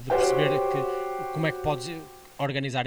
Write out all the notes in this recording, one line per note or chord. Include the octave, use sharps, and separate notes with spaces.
F#4 G4 C5 C#5 F#5 G5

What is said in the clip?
de- perceber que, como é que podes organizar